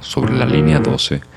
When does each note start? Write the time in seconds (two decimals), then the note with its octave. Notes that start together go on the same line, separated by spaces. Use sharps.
0.22 A2
0.50 F#3 A#3
0.79 A2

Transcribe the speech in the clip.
sobre la línea 12